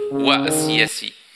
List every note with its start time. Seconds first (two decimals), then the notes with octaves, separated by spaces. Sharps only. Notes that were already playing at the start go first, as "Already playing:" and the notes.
Already playing: G#4
0.11 C#3
0.45 D#3 A#4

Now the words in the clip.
والسياسي.